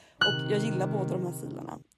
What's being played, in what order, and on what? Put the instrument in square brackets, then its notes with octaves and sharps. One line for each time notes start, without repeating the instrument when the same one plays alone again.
[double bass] C3 D#3 [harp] F#6